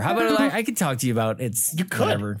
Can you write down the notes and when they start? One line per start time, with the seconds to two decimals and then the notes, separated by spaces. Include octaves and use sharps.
0.09 F4
0.19 E4
0.30 D4
0.39 C#4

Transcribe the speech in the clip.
How about I, I could talk to you about it's you could, whatever.